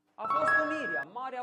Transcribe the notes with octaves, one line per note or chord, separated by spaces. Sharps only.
E6
C#6
E6
D#5
G#6